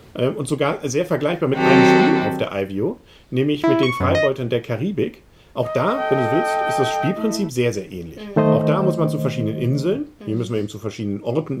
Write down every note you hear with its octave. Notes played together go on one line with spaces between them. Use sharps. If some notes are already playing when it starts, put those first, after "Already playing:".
D#3 F#3 C4 F#4 G4 A4
E4
C#6
F#2
D#5
D#5
A4 G5
A3 E4
D#3 A3 C5 D#5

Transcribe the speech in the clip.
Ähm, und sogar sehr vergleichbar mit einem Spiel auf der IVO, nämlich mit den Freibeutern der Karibik. Auch da, wenn du willst, ist das Spielprinzip sehr, sehr ähnlich. Auch da muss man zu verschiedenen Inseln, hier müssen wir eben zu verschiedenen Orten in